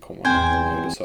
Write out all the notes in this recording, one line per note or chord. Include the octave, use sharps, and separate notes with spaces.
E2 C4 C5 G5 G#5